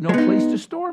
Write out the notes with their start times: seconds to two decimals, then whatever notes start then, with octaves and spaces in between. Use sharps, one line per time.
0.09 G#3
0.14 B3
0.18 D#4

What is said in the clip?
no place to store